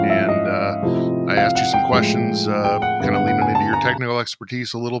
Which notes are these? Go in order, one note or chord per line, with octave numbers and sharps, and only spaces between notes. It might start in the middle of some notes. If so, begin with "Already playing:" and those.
Already playing: G#2 F3 A3 C#4 E4 F5 F#5
E5
D#5
C3 F3 A3 C4 E4
F5
F#5
G5
A2 F3 G#3
G5
F#5
G2 D3 G3 B3 F#5
F#5
F#5
G#5
A5
A#5